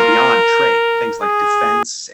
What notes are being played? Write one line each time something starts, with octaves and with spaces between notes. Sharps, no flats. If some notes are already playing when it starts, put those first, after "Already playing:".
Already playing: A#3 F4 A#4
G#4